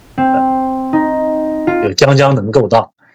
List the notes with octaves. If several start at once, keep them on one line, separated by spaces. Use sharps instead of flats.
C4
D#4
F4